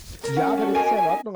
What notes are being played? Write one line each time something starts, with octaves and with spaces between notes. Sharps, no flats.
A#4
C#4 A#4 F#5
C#4 F#4 A4
F#4 A#4 D#5 G#5
E5 G#5
D#4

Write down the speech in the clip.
Ja, aber das ist ja in Ordnung.